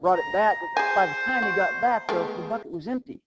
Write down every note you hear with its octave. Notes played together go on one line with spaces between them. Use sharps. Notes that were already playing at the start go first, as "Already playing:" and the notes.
A#5
G#4 C5 G#5
F#4
G#3 A3 B3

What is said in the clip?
brought it back. By the time he got back, the, the bucket was empty.